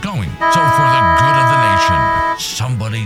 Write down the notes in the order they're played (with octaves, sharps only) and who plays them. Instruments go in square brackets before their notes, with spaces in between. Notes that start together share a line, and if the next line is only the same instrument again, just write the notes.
[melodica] E4 D#5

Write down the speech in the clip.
going? So, for the good of the nation, somebody